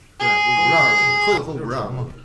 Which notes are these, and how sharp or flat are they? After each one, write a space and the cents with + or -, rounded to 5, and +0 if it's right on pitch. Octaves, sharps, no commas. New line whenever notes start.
G#4 -5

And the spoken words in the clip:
对，就五十二度，喝酒喝五十二度，